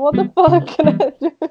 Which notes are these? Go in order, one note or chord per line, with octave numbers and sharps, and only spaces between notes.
E3 G3 B3
C#3
E3 G3 B3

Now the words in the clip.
What the fuck, né?